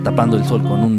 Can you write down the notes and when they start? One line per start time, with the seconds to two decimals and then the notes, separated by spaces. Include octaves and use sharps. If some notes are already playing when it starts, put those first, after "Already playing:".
Already playing: C#3 F3
0.10 D#4
0.28 F4
0.47 F#4
0.65 F4